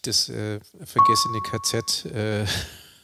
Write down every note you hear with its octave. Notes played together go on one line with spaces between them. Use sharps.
C#6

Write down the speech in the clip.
das äh, vergessene KZ äh,